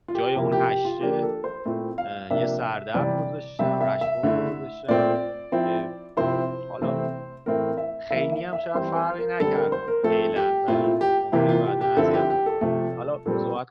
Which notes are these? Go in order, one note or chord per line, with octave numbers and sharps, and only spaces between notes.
F4
G4
C3 F3 A#3 E4
G4
G4
F4
F3 A#3 D4 G4
A4
C5
A#2 A3 C4 E4
F5
C3 F3 A#3 D4 E5
C3 E3 G3 D5
C3 G3 C4 E5
E5
E5
D3 A3 E4
A#2 A3 C4 D5
F3 C4 E4
C3 F3 C4 E4 C5
C3 E3 A3 C4 E4
A2 E3 A3 C4 E4 A#4
E5
E3 A#3 E4 E5
E5
E5
E3 G3 C4 E4 C5
C5
A#4
D3 G3 C4 A4
A#4
C5
A#4
F3 A3 C4 A4
G4
A#2 A3 C4 E4 F4
F4
G4
C3 E3 A#3 E4 G4
F4
G4
G4
D3 F3 C4 E4 A4
G4
G4
A4
C3 F3 A3
A#2 G3 C4 A4